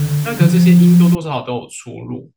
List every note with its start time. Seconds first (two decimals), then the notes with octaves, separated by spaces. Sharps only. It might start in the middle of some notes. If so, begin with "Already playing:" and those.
Already playing: D3
0.40 F3